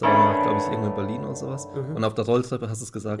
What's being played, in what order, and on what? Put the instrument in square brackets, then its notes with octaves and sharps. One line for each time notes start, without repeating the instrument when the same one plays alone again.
[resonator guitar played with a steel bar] G2 D#3 A3 B3 C#4 D4